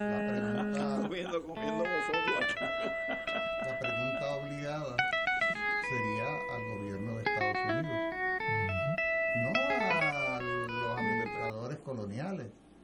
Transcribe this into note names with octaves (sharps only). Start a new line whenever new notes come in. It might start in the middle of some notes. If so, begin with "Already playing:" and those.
Already playing: G#3
A3
G#4
A4
B4
D5
E5
E5
E5
F#5
E5
F#5
E5
G#4
B4
G#4
F#4
F#4
E4
E4
F#4
A4
E5
E5
E5
G#4
A4
B4
C#5
D5
C#5
B4
A4
G#4